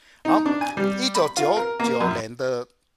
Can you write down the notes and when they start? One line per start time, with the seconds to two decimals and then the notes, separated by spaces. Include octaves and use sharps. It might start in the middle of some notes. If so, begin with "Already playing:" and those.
0.25 D#4
0.46 D4
0.61 G#5
0.77 G3
1.15 B5
1.37 F4
1.57 A#4
1.80 A#3
2.01 F#2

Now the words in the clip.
好，一九九九年的